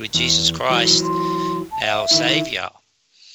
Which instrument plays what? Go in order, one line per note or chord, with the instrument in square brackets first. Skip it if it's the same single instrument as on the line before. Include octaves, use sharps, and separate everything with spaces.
[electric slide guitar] E2
E3 F#3
[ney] C6
A5
E5
[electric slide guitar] D#3 E4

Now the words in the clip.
with Jesus Christ, our Savior.